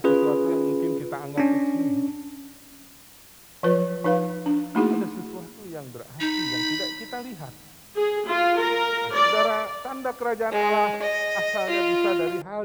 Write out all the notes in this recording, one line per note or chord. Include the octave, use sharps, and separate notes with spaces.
C#4 F4 G#4 B4
C#4 D4
F3 F#3 F4 B4 C#5
F3 D#4 B4 F5
D4
A3 A#3 D#4 E4 F#4 G#4
D#4 B5
G#4
F4
A#4
D5
G#3
D#5
F4